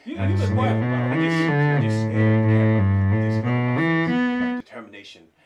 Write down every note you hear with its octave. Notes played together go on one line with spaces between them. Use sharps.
G2
A2
B2
E3
D3
A2
A2
A2
G2
A2
B2
E3
B3